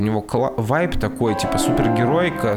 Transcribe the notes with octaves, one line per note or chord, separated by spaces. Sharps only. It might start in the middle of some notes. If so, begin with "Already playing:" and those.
C5 C#5 G5 B5
C#4 E4 D#5 E5 F#5
E3 G#3 D4 E4 F4
F4 C5 G5
C2 G3 B5 G6
C5 F5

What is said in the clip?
него кла- вайп такой, типа супергеройка,